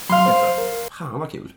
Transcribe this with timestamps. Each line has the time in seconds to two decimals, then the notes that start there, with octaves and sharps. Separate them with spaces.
0.09 F#3 F5 C6
0.26 C5
0.58 A#4